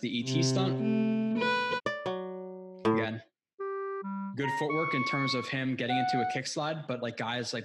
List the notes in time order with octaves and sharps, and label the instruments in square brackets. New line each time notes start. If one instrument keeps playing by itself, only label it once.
[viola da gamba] C3
A3
B4
[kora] D5
F#3
A2
[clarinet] G4
G3
A#5
C#6
F#5